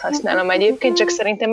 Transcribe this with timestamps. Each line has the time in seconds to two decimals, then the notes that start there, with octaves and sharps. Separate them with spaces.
0.10 D4
0.31 E4
0.54 E4
0.68 C4
0.83 F4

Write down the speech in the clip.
használom egyébként, csak szerintem